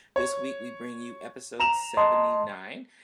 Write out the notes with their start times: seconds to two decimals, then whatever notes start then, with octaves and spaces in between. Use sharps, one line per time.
0.16 C#5
1.60 A#5 E7 F7
1.97 D#5 A5 C6